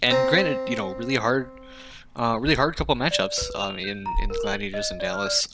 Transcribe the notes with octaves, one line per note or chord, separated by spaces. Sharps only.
C4 A#5
D5
B4
F7
G6
A#5
A#4
F#7
D#5
D5
F6
D5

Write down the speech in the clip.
And granted, you know, really hard, uh, really hard couple matchups um, in in Gladiators and Dallas.